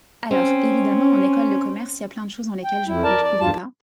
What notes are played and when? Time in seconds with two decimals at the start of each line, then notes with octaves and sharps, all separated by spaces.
0.31 C4 C#4
2.64 G5
2.87 F2 E4
3.04 A#4 D5 A5
3.24 D5
3.40 E2 G2 F4 A5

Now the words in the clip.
Alors, évidemment, en école de commerce, il y a plein de choses dans lesquelles je me retrouvais pas.